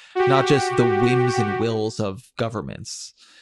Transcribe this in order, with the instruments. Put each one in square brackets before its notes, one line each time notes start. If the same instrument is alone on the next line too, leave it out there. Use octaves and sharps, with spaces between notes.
[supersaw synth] F#4 G4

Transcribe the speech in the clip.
not just the whims and wills of governments,